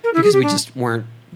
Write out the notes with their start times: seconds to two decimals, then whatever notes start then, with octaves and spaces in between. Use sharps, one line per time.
0.03 A#4
0.13 E4
0.23 G#4
0.33 G4
0.42 D4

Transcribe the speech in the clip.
because we just weren't